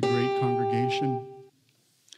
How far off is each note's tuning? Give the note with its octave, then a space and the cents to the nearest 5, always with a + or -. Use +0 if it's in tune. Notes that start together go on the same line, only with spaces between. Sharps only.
G4 +10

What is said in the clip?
great congregation.